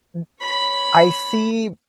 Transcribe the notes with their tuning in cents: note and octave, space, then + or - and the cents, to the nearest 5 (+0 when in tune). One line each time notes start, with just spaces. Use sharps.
C#5 +0 B5 +0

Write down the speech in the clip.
I see